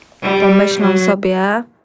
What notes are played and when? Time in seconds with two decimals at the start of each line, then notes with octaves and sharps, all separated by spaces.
0.22 G3
0.80 F#3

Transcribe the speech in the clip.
pomyślą sobie,